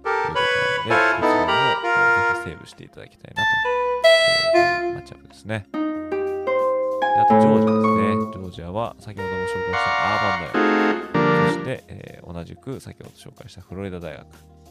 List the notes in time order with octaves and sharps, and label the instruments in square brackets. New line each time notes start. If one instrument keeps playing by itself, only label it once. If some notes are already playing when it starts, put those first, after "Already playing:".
[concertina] G4 A4 A#4
B4 C#5 B5
E4 F4 A4 C5 C#5 G#5
B3 D#4 E4 A4
G4 A#4 A#5 B5
F4 A#4
[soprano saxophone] A5
B4
E5
F4
[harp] D#4
G4
C5
G#5
A2
D#6
C#6
[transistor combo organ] A#4
D5 F5 F#5 A#5 C6 C#6
A3 C4 D#4 F4 F#4 G#4
D3 F3 G3 A#3 D4 A#4